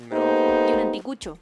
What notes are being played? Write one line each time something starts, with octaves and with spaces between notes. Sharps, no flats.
A#3 B3 D#4 G4 A4 C5